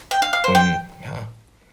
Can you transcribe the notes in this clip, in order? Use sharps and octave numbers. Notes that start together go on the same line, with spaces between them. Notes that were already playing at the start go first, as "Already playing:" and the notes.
G5
F5
F5
C5
G5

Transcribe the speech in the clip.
Und ja.